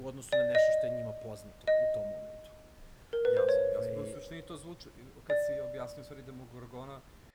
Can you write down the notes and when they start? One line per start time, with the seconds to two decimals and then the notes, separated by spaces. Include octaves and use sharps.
0.32 D5
0.55 D#5
1.68 D#5
3.13 A#4
3.25 B4
3.37 C5
3.49 C#5
5.30 D5